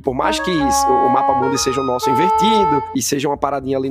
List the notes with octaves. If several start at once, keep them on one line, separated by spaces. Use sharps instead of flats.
D#4
C#5
C#4
A#4
D#6
A4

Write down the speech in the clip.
por mais que o mapa mundo seja o nosso invertido e seja uma paradinha ali